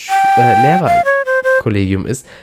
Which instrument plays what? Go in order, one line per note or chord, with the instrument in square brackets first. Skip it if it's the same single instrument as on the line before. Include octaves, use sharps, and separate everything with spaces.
[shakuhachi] G5
F5
C#5
C5
C5